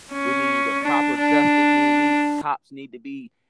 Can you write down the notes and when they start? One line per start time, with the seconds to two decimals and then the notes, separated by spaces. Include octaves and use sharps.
0.13 C#4
0.83 D4
1.19 D4